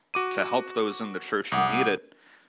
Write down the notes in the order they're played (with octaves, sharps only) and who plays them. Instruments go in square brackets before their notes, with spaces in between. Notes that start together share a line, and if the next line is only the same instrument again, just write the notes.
[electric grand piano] F#4 D6 D#7
[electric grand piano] C2 [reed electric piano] F#5 D6 D#6